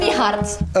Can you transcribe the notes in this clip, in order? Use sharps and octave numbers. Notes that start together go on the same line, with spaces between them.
G#3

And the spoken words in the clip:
մի հարց։